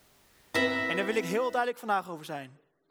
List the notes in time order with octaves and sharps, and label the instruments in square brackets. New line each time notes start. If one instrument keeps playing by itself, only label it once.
[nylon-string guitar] B3 C4 E4 [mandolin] B4 E5 A#5